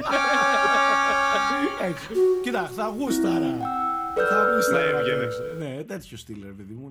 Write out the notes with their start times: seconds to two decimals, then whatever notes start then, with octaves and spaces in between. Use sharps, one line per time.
0.11 C#4 C#5 G5 D6 F6
2.15 F#4
3.07 C4 E4
3.61 F#5 G5 E6
4.16 A4 B4 D5 E6 F6 G6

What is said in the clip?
Έτσι. Κοίτα, θα γούσταρα. Θα γούσταρα Ναι, να έβγαινε. παίξω. Ναι, τέτοιο στυλ, ρε παιδί μου.